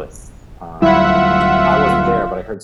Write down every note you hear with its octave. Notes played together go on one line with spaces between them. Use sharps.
D2 F#3 G3 E4 F4 E5 F#5